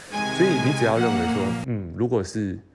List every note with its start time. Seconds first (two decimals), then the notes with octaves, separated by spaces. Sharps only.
0.13 C3 D#3 G#3 G#5
0.95 A#2 F3 A#3 F#5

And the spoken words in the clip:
所以你只要认为说，嗯，如果是